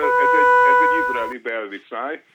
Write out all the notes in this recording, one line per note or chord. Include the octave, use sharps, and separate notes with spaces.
B4